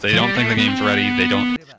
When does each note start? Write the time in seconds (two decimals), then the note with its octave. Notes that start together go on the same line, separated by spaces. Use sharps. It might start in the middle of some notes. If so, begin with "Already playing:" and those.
0.13 F3
0.19 G3
0.36 A3
0.57 B3
0.68 C4
0.84 B3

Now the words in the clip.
they don't think the game's ready, they don't